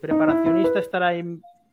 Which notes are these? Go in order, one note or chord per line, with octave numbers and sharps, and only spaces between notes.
D#4
E4
E4
B4